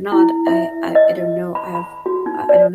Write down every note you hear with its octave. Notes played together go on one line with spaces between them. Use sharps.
E4
E5
D#5
B5
B5
F#4
D#4
D5